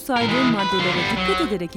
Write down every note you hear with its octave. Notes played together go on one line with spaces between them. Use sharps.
A2 A#4
E3 G#3
B4
D3 F4
G3 B3
F#3